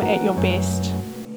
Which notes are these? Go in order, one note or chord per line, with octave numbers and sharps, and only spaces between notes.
E3 F#4 A#4
F#2